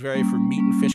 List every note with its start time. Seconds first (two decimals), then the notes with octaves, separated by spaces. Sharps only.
0.14 G3 A#3 C#4
0.58 G3 A#3 C#4